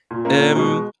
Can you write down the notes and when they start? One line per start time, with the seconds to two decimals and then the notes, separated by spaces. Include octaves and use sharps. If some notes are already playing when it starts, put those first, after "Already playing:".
0.11 A#2
0.25 A#3 C#4
0.32 A#2
0.56 B2 G#3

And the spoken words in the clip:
Ähm,